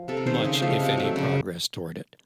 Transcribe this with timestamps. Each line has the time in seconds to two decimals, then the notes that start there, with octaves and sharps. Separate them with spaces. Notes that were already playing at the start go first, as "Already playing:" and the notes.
Already playing: F3
0.08 C3 A4
0.17 A#4
0.26 D#3 A3 C5
0.35 C#5
0.44 C#3 D#5
0.53 F5
0.62 F3 A3 D#5
0.71 C#5
0.80 C3
0.97 F#3 A3
1.16 C#3